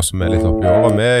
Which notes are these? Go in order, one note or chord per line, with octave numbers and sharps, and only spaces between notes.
A2
A2 D#5 F5
D5 E5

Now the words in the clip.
oss som er litt oppi åra. Vi